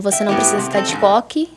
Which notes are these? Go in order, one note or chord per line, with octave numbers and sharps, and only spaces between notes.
E5 G5
A2 B3 E4 G4
C3
C4 A4
F2 G#2